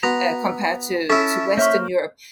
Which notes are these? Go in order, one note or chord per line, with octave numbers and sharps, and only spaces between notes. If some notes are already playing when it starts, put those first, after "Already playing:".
B3 F#4 A#5
C#4 E4 A4 E5 A5
A#3 C5 C#5 E5 C#6 F6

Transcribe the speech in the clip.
uh, compared to to Western Europe.